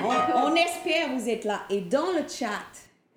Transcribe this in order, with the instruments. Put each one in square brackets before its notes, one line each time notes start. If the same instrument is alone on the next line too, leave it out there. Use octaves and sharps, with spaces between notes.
[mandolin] D#5 F#5 A#5 D#6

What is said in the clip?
on, on espère vous êtes là. Et dans le chat,